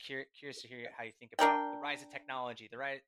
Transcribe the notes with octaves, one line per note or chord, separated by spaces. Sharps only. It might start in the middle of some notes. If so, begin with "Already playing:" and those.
D4 A#4 D5 G5